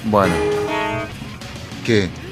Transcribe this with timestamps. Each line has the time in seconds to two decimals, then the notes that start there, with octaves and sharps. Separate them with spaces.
0.24 G2 D#3 G#4
0.67 G#3 A3 D#4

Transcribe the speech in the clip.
Bueno, ¿qué?